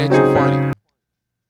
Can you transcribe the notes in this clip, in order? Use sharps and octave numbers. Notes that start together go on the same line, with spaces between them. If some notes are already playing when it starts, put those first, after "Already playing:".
Already playing: C#3
F#3 C4 D#4 G#4
C#3